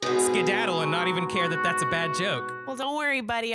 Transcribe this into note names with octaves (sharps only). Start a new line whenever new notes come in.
G#2 B2 G#4
F#3
F#4